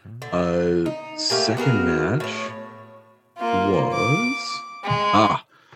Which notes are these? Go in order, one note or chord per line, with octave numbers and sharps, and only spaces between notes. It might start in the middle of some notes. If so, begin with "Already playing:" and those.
D3
D#4
A3 A#3 G4 G#5
B3 F#4 G#4 A#4
A2 C#5
A#3 F4
D6
G#3